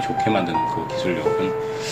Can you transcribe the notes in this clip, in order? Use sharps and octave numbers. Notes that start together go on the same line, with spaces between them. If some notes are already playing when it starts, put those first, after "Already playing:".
Already playing: G5
G5
A#5
C5
A4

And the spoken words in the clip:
좋게 만드는 그 기술력은